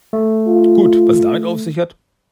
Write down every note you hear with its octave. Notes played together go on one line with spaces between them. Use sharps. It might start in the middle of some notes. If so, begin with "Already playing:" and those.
A3
F4